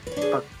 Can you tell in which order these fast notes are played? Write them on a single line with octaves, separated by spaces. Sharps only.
B4 C#5 D4 G#4